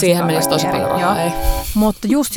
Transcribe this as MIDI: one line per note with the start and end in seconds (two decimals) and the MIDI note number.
0.21 1.60 49
0.21 1.60 61
0.21 1.60 64
0.21 1.60 79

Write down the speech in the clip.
Siihen menisi tosi eri. paljon rahaa, ei. Mutta just